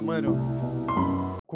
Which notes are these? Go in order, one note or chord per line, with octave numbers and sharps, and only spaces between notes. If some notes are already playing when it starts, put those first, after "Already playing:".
Already playing: A2
C2
B2
C6
F#2 B5